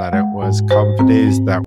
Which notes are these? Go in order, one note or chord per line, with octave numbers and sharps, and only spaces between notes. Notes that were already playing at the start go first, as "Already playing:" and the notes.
Already playing: F5
G#3
G#2
G#2 C5
C4
G#2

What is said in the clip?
that it was companies that